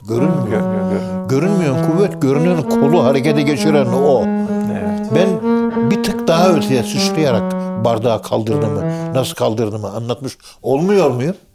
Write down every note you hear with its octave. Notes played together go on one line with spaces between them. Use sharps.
F#3
F#3
E3
E3
B3
A#3
A3
G#3
F#3
G#3
G#3
G#3
A3
A#3
A#3
G#3
G3
F#3
D3
E3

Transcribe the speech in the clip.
Görünmüyor. Görünüyor, görünüyor. Görünmeyen kuvvet, görünen kolu harekete geçiren o. Evet. Ben bir tık daha öteye sıçrayarak bardağı kaldırdığımı, nasıl kaldırdığımı anlatmış olmuyor muyum?